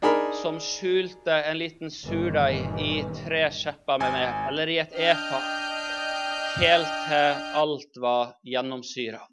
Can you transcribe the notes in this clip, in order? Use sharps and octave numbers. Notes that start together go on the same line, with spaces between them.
D4 D#4 G#4 A#4 B5
G1 A#2 D#3 E3 G3 C#4
G#1 G#5
D4 D#5 G5 F6 G6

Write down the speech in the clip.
som skjulte en liten surdeig i tre skjepper med mel, eller i et efa, helt til alt var gjennomsyra.